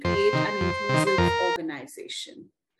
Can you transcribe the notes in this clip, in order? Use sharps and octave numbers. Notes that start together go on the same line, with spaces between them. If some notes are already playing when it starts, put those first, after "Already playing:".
F2 C5
C3 D#3
F2
C3 D#3
C5
F2 A#4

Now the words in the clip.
create an inclusive organization